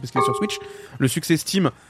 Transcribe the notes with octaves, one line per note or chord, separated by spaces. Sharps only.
G4 G#4 G5